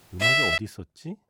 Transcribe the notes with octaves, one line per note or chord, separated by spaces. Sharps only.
E5